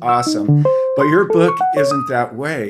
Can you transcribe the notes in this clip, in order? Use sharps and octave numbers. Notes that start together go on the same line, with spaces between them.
E6
D#4
D3
C5
C6
A4
C#6
F#5
C#5
D#6